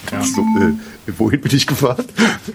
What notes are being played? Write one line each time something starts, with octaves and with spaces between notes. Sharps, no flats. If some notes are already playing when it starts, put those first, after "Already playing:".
C4
A3
A3